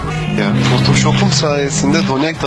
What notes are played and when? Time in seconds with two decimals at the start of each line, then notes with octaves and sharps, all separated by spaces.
0.03 D#3
0.27 G#3
0.51 C3
0.77 G3
1.01 C3
1.26 D#3
1.51 D#3
1.75 G3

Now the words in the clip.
ya. Photoshop'um sayesinde donate